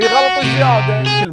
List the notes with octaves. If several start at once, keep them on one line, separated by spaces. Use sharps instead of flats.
F#4
C3
G#4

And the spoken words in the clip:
يغلط زيادة كل